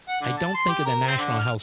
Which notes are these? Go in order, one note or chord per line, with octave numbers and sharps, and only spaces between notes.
F#5
D3
A5
C6
G4
A#4
C4
D3
F6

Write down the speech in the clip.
I don't think of the National Health